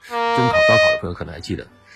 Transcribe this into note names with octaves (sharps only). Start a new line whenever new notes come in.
A#3
D#5